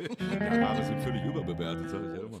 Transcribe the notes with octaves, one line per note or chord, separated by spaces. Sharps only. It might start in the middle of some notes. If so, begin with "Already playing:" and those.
D#2 F#3
G3
D#2 G#3
A#3
D2 C4
D3
C#2
C#2
E2
E3
E3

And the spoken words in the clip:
Ja, Haare sind völlig überbewertet, sage ich ja Ohne immer.